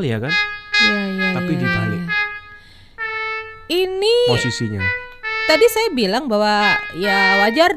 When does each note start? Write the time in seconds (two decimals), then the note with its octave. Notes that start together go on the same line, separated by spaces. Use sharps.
0.28 G#4
0.73 G#4
1.18 G#4
1.63 G4
2.08 G#4
2.99 A4
4.34 A#4
4.79 B4
5.24 A4
6.60 G#4
7.05 A#4